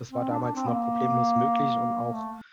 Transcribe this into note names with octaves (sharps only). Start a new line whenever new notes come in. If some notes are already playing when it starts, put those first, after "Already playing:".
C4
D4
D4
C4
A#3
A3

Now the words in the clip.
Das war damals noch problemlos möglich und auch